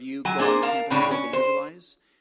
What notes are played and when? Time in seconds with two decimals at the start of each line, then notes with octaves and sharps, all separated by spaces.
0.25 F#3 G#5
0.39 A#3 D4 G#4 C5
0.62 A#4 F5 A5
0.90 A2 C#3 C#4 D4
1.11 C#4
1.33 C5